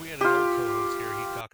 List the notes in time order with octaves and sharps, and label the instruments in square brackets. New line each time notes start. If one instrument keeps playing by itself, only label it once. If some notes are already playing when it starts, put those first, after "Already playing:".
[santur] F4 G4